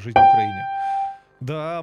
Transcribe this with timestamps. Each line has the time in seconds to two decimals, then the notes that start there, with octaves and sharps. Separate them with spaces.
0.16 G5